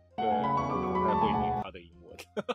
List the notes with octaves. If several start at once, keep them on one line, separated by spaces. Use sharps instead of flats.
A3 F#5
G#5
C#3
B5
E2 C#6
D6
F#3
C#6
G#3 B5
A5
D2
G#5
E1 F#5